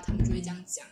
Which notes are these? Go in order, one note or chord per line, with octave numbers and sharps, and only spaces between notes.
G#2
A#2
F3